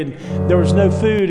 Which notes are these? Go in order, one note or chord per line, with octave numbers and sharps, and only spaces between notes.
F#2 D3